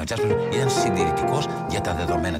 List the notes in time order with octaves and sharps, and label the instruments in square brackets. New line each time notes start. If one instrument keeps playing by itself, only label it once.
[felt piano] G#4
F1 A#4
G#4
G4
E2 E3 F4
G4
F1 F4
E2 E3
F4
E4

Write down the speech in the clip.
ο Τζάσπερ ήταν συντηρητικός για τα δεδομένα